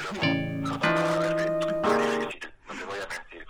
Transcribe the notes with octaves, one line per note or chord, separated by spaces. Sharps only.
A1 C#3 C#5 D5
E3 F3 D4 B4 D#5
C3 D#3 A#3 F4 G4 G#4 D5 E6